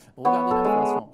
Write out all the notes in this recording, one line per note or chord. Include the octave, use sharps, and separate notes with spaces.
B3 C#5
A4
G#3 G#4